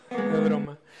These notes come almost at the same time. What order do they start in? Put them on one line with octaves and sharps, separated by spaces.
B3 A#3 G#3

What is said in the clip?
es broma.